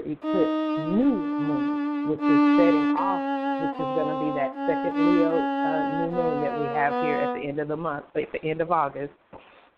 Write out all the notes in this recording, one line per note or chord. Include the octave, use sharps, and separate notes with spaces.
D#4
D4
D4
C#4
C4
C#4
D4
C#4
B3
A#3
B3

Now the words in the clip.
eclipse new moon, which is setting off, which is going to be that second Leo uh, new moon that we have here at the end of the month, at the end of August.